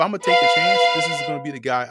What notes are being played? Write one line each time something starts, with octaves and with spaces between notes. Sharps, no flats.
B4 F5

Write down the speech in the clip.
I'm going to take a chance, this is going to be the guy